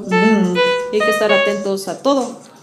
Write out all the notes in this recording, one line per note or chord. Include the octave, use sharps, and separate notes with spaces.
A4
B4
D#5
C#5